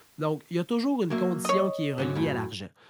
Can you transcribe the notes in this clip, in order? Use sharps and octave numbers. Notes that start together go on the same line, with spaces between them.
F#3 A#3 E5
C#5 D#5
G#2 D3 F#3
F#2 A2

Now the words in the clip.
Donc, il y a toujours une condition qui est reliée à l'argent.